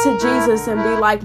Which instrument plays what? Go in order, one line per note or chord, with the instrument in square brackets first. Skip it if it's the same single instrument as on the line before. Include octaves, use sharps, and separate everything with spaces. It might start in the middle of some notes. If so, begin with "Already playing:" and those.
Already playing: [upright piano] A#4
[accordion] A3 E4
D3
A3 E4